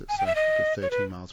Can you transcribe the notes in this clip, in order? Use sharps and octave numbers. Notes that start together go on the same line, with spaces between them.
G#5
G5
E5
D#5
C#5
B4